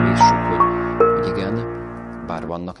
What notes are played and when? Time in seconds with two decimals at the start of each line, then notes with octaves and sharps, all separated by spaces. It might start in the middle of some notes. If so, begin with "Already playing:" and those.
Already playing: A#1 A#2
0.21 A#5
0.60 C#6
1.00 A#4